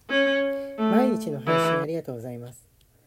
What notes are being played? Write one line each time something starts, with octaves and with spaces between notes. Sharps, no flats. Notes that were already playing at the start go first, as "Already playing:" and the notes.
C#4
A3
E3